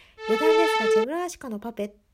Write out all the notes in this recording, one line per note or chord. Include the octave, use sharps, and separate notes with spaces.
A4